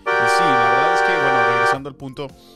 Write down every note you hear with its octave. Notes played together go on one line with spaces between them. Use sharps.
F#4 G4 A#4 D5 G5